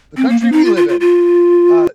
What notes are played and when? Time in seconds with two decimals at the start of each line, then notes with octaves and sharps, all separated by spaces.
0.17 C4
0.29 A#3
0.41 A#3
0.52 D#4
0.65 F4
0.76 F4
0.89 F4
1.00 F4